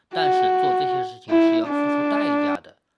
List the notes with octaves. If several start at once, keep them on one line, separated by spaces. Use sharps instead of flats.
F#4
E4
D4